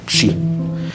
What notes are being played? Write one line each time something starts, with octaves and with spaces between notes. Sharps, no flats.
E3
E3
C4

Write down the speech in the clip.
Sí.